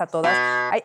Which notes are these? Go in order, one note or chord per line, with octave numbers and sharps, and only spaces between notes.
B2